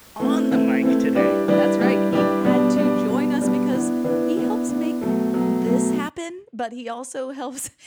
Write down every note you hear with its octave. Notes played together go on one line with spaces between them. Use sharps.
E3 A3 C4
E3 A3 C4
E3 A3 C4
E3 G3 D4 G4 D5
E3 G3 D4 G4 D5
E3 G3 D4 G4 D5
E3 G3 D4 G4 D5
B2 G3 D4
B2 G3 D4
B2 G3 D4
B2 G3 D4
E3 B3 D4
E3 B3 D4
E3 B3 D4
E3 B3 D4
B2 F#3 A3
B2 F#3 A3
B2 F#3 A3